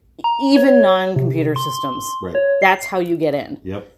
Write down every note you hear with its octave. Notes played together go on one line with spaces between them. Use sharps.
A#5
C#5
C3
C6
C#5
C7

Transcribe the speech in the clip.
even non-computer systems right. that's how you get in Yep.